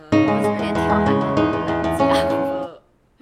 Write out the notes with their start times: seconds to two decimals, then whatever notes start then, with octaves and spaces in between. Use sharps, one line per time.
0.12 C#3 D#4
0.28 G#3
0.44 G#3
0.59 E2
0.75 E2
0.90 G#3
1.06 C#3
1.21 E2
1.37 E2 D#4
1.53 E2
1.68 E2
1.84 E2
1.99 E2 C#4
2.15 E2
2.30 E2